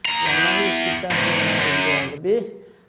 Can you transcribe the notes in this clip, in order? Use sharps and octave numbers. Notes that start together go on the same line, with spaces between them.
D#2 A#5
E2
E2 G#2
F#2